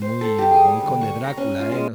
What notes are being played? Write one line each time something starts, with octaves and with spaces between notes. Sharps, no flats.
C5
A4
G4
G#4
G3
D3
C#6
A#5
C#4
F4
G#3